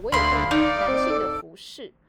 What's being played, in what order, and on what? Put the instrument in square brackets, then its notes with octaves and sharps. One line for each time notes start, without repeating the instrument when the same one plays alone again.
[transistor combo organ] D2 [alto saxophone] F5 [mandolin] B5 C6
[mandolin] D#4 [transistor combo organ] D5
[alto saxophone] C4
A4